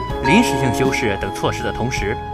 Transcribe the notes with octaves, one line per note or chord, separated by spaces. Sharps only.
C#3 A#5 G#6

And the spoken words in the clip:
临时性休市等措施的同时，